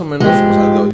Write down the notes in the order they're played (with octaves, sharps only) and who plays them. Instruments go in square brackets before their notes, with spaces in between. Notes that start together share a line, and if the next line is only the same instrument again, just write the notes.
[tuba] F3 [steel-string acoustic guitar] G#3 G4